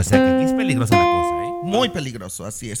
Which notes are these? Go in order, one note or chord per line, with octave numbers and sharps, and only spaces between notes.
C4
F4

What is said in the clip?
O sea que aquí es peligrosa la cosa, ¿eh? Muy peligroso, así es.